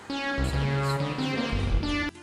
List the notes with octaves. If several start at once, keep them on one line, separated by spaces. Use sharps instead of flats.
C#4
C2
C#3
D3
C4
A#3
G1
E1
D4